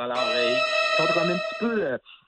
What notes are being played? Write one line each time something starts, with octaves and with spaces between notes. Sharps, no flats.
D#5 E5 E6